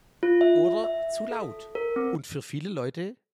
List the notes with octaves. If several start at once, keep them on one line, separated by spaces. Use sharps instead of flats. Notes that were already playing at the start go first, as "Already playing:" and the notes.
F4
E5
E5
A4
A#4
C4